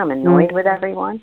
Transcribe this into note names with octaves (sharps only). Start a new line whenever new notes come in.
F3